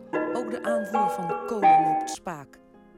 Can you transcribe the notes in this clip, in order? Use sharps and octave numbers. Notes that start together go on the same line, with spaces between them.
D#4 F4 F#4 B4 D#5
D5
B4 G#5 C#6
G#4 B4
D#4 F#4 D#5 G5 A5